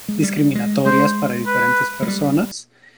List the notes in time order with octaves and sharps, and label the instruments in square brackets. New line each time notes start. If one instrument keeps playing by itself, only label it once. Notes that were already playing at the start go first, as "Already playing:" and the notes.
[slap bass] G#3
G3
G#3
[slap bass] G#3 [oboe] C5
[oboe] B4
[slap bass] G#3
G3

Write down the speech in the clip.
discriminatorias para diferentes personas.